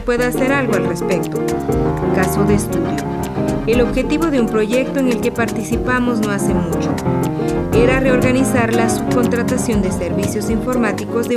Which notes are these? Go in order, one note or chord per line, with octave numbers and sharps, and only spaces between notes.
D#3
A#3 C#4 F#4 A#4
C#3
F#3 A#3 C#4
F3
A#3 F4 G#4
D#3
A#3 F4
C#2
C3 D#3 A#3
D#2
D#3 F#3 C4 F4
D#2
D#3 G#3
A#2
F#3 C#4
C#2
C#3 F3
C2
C3 D#3 G#3 D#4
C#3
G#3 C4 D#4 G#4
F#2
F3 A#3
D#3
A#3 C#4 F#4
F3
A#3 D#4 A#4 C#5
F3
G#3 C#4 G#4
C2
A#2 G#3 D#4 F#4
D#3
F#3 A#3 F4
A#2
G#3 C4 D#4
C#3
F3 G#3 C4 F4
F2
D#3 A#3 C#4
C2
C3 F3
D#3
A#3 F4
F2
C3 D#3 F#3 C#4
D#3
G#3 C#4 F4
A#2
G#3 C4
A#2
G#3 D#4 F#4
C#2
C3 F#3 C#4
F#2
C#3 G#3
C2
A#2 G#3
F2
C#3 G#3 D#4
A#2
G#3 D#4 F#4 A#4
D#3
A#3 C#4 F#4 C5
G#2
F#3 C#4 G#4 C#5